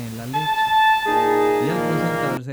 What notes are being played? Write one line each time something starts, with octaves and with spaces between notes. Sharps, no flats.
A5
A#2 D#4 G#4
A#2 D#3 F3 G#3 A#3